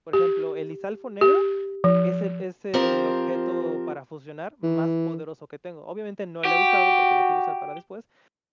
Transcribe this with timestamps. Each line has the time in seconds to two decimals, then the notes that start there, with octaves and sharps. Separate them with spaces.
0.13 G4
1.21 G4
1.84 F3
2.73 F3 C4 G4 A#4 C5
4.63 E3
6.45 F#4 G4